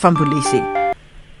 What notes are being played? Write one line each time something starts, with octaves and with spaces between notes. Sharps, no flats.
D4 D6
G4 G5
G4 F5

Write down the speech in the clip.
van polisie?